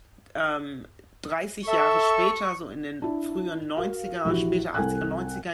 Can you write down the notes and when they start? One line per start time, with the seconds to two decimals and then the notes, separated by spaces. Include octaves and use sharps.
1.68 A4 E5 C#6
3.02 D4 E4
3.76 F#4 A#4 F5
4.25 A#1 E3 E4 F#4 G4
4.75 C2 C4 A4 G5 G#5 F#6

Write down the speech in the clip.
ähm, 30 Jahre später, so in den frühen 90er, später 80er, 90er